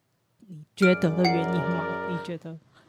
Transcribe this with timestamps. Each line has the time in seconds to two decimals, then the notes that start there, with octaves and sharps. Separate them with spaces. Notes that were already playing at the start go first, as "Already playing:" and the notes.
0.82 F#2 G#4 D5 F6 D7
1.25 A#4 F#5 C7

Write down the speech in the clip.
你觉得的原因吗？你觉得？